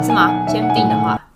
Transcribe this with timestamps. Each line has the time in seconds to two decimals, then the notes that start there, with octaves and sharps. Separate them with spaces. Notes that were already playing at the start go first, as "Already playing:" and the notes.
Already playing: B1 D#3 F#5
0.10 G#5
0.19 B1
0.29 G#5
0.47 B1 E5
0.62 F#5
0.70 G#5
0.75 A2 F#5
0.90 G#5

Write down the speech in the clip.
是吗？先订的话。